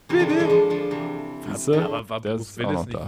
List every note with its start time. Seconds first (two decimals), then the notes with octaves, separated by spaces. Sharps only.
0.09 C3 E3
0.19 D3 F3
0.29 D3 F3
0.39 E3 G#3
0.50 D3 F3
0.70 D3 F3
0.91 C3 E3
1.73 D3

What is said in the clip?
bitte. Siehste? Aber war Bruce Willis nicht da.